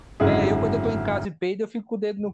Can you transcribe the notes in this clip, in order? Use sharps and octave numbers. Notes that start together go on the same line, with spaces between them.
G#1 F#2 D3 E4 G#4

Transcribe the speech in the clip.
é, eu quando eu tô em casa e peido, eu fico com o dedo no